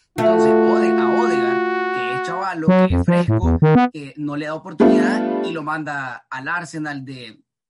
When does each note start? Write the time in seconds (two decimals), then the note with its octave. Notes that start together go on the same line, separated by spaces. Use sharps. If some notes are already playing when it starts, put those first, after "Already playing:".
0.18 A3 F4 F#4
2.68 F#3
2.90 F2
3.08 F3
3.28 A2
3.43 E2
3.62 D#3
3.75 B3
4.80 G3 A3 B3 D4 F4